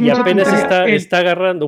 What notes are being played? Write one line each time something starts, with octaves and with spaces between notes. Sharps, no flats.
B3
F2 C#4